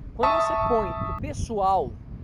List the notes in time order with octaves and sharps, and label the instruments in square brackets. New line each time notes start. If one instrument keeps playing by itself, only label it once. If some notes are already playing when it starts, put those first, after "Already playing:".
[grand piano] E5 A5 C#6 D#6